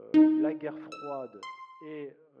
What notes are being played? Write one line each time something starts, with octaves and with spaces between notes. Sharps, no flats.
D#4
E6
C6